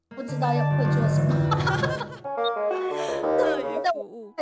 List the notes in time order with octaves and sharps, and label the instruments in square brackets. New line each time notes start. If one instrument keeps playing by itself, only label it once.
[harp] A#3
D3
A5
D5
F#1
F#1
G#1
E3
F2
B4
B2
C#2
[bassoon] C#4
A#3
G#3
F#4
D3
C#2
D#2
C#3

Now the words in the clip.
不知道要会做什么，特别的服务。